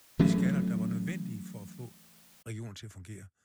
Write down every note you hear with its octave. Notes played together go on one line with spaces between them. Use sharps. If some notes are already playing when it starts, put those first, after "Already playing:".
E3 F#3 A3 C#4